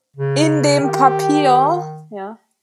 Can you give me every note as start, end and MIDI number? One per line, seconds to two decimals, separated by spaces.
0.17 0.81 49
0.82 2.11 51
0.82 1.72 67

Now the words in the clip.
in dem Papier, ja,